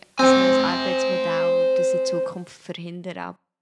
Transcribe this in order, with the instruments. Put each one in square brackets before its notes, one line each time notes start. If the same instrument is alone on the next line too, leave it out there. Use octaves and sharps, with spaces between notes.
[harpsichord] C4 [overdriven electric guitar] C5 G#5